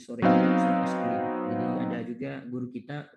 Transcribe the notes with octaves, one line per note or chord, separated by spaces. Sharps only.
F#3 B3 C4 D#4 F5